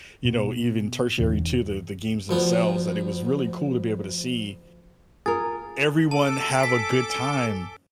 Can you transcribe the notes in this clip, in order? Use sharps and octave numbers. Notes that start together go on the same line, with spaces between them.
B2
E1 E2 D3
D2 F3 B3
F4 G#4 A#4 A6
A4 A5 D6
G#5 B6
G#5 G7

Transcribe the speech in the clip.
you know even tertiary to the the games themselves that it was really cool to be able to see everyone have a good time